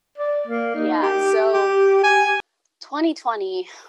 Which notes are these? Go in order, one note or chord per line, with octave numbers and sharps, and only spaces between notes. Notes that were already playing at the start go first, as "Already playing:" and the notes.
D5
A#3
D#4
G4
G4
G#5